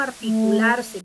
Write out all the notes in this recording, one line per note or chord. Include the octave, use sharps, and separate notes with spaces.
A3